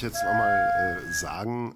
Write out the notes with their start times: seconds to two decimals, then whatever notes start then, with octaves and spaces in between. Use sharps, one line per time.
0.15 F5 G#6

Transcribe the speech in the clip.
jetzt nochmal äh, sagen,